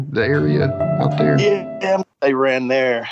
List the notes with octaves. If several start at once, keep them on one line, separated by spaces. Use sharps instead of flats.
G2 E5
F3 A#3 D4
G2 E5
D3 F3 E5
D3 F5
A3 C4 E5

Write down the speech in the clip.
the area out there? Yeah, they ran there.